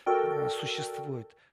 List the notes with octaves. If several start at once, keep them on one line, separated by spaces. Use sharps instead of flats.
F#4 A4 A#4 D5 G5